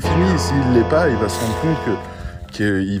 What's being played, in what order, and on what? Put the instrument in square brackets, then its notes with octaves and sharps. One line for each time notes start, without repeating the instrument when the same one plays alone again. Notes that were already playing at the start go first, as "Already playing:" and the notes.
[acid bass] F2 [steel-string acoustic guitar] E3 F3 G#3 [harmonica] A3 B3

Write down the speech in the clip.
fini. S'il l'est pas, il va se rendre compte qu'il